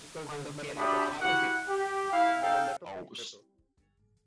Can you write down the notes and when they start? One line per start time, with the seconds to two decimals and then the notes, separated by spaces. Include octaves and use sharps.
0.76 D4 F#4 G4 E5 B5 D#6
1.20 E4 F#4 G4 F#5
1.68 G4
2.11 E4 F5
2.41 D#4 A4 F5 G5